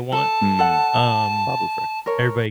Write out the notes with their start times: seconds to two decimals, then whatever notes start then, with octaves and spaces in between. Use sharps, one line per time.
0.12 A4 A5
0.59 A4 F#5
2.06 A#4 C#5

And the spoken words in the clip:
want. mm. Um, Babu Frick everybody